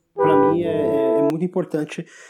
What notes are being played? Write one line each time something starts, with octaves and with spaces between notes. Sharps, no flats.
A1 G2 E3 G4 B4
E4 A4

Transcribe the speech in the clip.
para mim, é, é, é, muito importante.